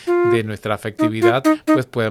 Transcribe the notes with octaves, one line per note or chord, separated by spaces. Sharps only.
F4
D#4
F4
D#4
D#4